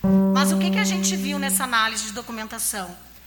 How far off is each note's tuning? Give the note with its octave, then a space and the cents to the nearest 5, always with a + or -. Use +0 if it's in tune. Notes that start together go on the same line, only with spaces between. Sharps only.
G3 -25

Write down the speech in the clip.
Mas o que, que a gente viu nessa análise de documentação?